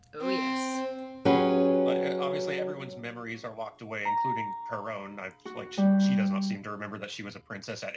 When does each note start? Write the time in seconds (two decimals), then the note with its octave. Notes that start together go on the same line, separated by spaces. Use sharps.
0.21 C4
1.25 F#3 C#4 G4 G#4 B4
4.05 A#5
5.45 F#4
5.77 G3